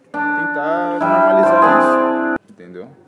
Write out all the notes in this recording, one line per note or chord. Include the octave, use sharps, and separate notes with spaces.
D4
G3 E4
C5 D5
C4 D4 G#4